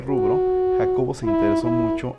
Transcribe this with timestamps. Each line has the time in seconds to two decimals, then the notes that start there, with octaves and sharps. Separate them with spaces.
0.09 F#4
1.24 E4
1.62 E4